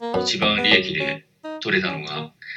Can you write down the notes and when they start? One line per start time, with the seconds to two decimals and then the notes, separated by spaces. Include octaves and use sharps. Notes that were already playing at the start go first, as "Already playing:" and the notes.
0.01 A#3
0.13 F#2 B3
0.42 F2
0.58 B3
0.72 F#2
1.00 C#4
1.44 D#4
1.87 C#4
2.15 A#3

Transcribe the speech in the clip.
一番利益で取れたのが、